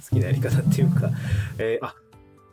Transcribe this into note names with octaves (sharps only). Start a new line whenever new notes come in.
G#2 C3
A#2 C#3
C3 D#3
D#3 G3
C#3 F3
A#2 C#3
F2 G#2